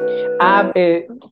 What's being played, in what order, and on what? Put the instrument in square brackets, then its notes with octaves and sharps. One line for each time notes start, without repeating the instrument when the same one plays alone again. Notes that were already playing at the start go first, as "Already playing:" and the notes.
Already playing: [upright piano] D#3 A3 C#4 F#4 [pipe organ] B4
[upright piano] F#3 B3 E4 [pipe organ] C#5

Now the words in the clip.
Ah, eh,